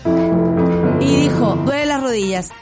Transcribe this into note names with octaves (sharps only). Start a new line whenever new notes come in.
F2 E4
F1
F2
G1
F2
E3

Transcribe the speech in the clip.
Y dijo, duele las rodillas.